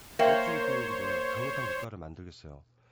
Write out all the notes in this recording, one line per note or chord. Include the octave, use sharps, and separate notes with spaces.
A#3 A#4 C5 C#5 E5 G5